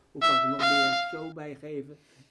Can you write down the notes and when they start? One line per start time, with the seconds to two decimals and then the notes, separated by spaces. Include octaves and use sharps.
0.22 E5
0.60 F5